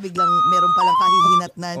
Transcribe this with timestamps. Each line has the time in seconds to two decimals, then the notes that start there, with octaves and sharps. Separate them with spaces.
0.18 E6
0.28 D#6
0.81 A#5
0.88 B5
0.95 C6
1.02 C#6
1.21 D6